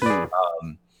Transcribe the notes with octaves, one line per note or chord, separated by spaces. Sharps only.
G#4 B4 D5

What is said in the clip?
Mm. Um,